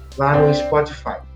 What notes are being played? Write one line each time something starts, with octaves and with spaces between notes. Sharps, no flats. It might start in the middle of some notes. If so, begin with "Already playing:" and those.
C4 D4